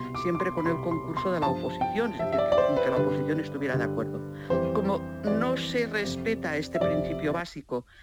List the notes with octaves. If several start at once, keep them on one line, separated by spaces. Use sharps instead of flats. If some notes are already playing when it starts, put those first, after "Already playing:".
Already playing: C2 B2 G3 C6
D6
D6
C6
B5
C2 B2 G3 C6
C6
C6
G2 F3 A5
G5
G2 F3 E5
E5
D5
D5
C5
B4
G2 D3 G3 B4
G2 D3 G3
F2 E3 G3 C5
F2 E3 G3 D5
F2 C3 F3
E5
F2 C3 F3 D5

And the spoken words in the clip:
siempre con el concurso de la oposición, es decir, que, con que la oposición estuviera de acuerdo. Como no se respeta este principio básico